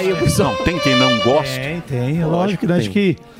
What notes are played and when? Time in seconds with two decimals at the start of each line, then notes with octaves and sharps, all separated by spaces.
0.09 D5
0.38 C5
0.80 D5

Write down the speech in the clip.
aí. Não, tem quem não gosta. Tem, tem. É lógico que acho que